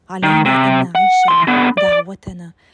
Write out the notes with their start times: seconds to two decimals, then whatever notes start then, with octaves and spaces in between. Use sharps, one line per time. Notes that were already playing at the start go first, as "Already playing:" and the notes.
0.23 D#3
0.45 C3
0.95 F#5
1.28 E3 C6
1.48 D3 B3
1.78 D5